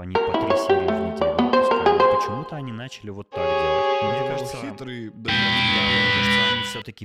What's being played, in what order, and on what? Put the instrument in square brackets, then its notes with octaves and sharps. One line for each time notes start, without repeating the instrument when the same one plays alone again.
[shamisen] A#4
E4
C#5
G4
A3
D5
B3
C5
A#4
G#4
C5
[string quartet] G4 G#4 C#5
[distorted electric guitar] B4 G5